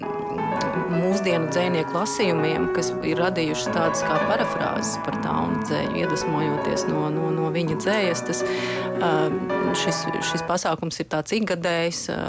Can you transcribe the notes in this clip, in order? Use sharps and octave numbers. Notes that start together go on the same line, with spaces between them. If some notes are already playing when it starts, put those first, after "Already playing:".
E3 G#4
E3
A2 A4
C#5
E3 B4
F#3 B4
F#3 E5
F#3 D5
B2 D5
C#3
C#3
C#3
C#3
B2 G#4
F#3 F#4
F#3 F#4
B2
F#3
B2
B2
B2
A2 C#5
E3 C#5
E3 B4
D5
A2 C#5
E3 D5
E3
A2
E3
A2
A2
A2
A2
A2 C#5
F#3 B4
F#3 A4
A2
C#3 C#5
F#3 C#5
F#3
F#3
F#3
F#3
A2
F#3 B4
B2 D5
B2
F#3 D5
B2
F#3 C#5
F#3
F#3
F#3
C#3 D5
E3
E3 D5
E3
E3 B4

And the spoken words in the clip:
mūsdienu dzēnieku lasījumiem, kas ir radījušas tādas kā parafrāzes par taunu dzēju, iedvesmojoties no, no, no viņa dzējas. Tas, uh, šis, šis pasākums ir tāds ikgadējs